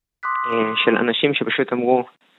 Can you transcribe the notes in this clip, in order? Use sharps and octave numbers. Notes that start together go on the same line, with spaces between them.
C6 D6 D#6 F#6 B6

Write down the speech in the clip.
אה, של אנשים שפשוט אמרו,